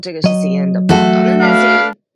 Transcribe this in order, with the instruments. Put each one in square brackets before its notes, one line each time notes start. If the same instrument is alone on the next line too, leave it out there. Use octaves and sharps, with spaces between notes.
[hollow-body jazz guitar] F#3 D#5
[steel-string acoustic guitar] A3 F#4 A4
[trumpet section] D4 B4 F5